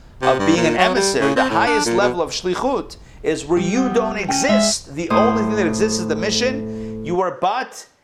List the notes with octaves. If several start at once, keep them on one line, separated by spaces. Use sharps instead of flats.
C3
G2
A#2
F#3
G3
C#3
C4
A2
D4
A#2
B2
G3
B3
C#4 G5
G#3 E5
A2 C5 D#6